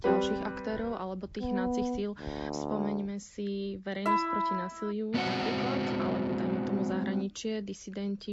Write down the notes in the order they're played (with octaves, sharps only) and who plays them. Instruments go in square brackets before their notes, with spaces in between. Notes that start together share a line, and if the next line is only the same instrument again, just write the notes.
[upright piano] G3 C4 G4 B4
[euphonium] B3
D2
[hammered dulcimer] E4 E5
[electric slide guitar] G#3 B3 C4 F#4 F#5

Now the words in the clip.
ďalších aktérov alebo tých nácich síl, spomeňme si verejnosť proti násiliu napríklad, alebo dajme tomu zahraničie, disidenti,